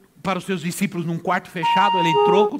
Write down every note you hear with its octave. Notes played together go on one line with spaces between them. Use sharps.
A#5
G#4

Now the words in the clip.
para os seus discípulos num quarto fechado, ele entrou com